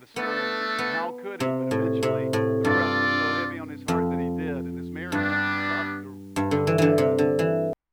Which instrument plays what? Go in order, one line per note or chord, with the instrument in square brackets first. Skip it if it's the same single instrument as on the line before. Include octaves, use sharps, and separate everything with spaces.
[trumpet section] A3 D4 A4 [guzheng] B3
[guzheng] B3
C3
A2
C3
A2
[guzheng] G2 [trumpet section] F4 A4 D5
[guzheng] F2
[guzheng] G2 [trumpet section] G3 B3 D4
[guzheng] G2
D3
E3
D3 E3
C3
D3
E3